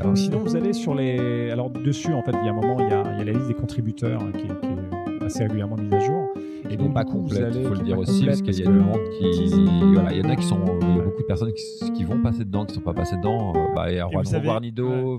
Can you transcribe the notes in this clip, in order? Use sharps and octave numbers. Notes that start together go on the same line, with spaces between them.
G3
A3
A#3
A#3
C4
D4
D#4
F4
F4
G4
G4
G4
F4
D#4
D4
D#4
D#4
D#4
D4
C4
D4
F4
D#4
D#4
C4
D4
D#4
G4
D#4
D4
C4
D4
D4
A#3
G3
G3
G3
F3
A3
A3
G3
G3
F3
G3
F3
D3
D#3
F3
A3
F3
A3
A#3
A#3
D4
D#4
F4
G4
F4
G4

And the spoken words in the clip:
sinon, vous allez sur les. Alors dessus, en fait, il y a un moment, il y a, il y a la liste des contributeurs euh, qui est, qui est assez régulièrement mise à jour. Et donc du coup, vous complète, allez. faut le dire aussi parce qu'il y a du monde on qui voilà, il y en a qui sont il y a beaucoup de personnes qui vont passer dedans, qui sont pas passées dedans, euh, bah il y a Juan Guarnido.